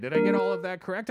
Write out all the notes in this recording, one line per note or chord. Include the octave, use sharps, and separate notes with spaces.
G3 A#3 D4 A#4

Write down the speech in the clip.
Did I get all of that correct?